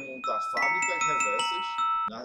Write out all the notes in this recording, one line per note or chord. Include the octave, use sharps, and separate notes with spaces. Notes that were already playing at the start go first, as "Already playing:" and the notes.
Already playing: D#7
E6
B6
A#5 C#7
E7
E6 D#7
E7
A#5 F#7
E6